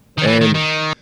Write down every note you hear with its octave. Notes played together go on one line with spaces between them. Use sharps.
D#3
E3
D#3
D#3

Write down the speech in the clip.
And,